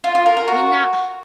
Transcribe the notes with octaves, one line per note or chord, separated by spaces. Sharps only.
F4
F4
A#4
A#4
F#4